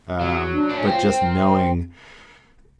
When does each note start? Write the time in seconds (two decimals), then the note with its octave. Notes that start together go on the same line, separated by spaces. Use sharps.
0.20 F#3
0.53 D4
0.70 D4
0.77 C#4
0.86 C4 F4
1.18 A#4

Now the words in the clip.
Um, but just knowing,